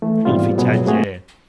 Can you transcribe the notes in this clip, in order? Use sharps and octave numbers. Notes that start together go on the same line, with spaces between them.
E3 A3
G#2 E3 G3 B3 C4 F4
B2 F#3 B3 G#4
A3 A#3 C4 F#4 G#4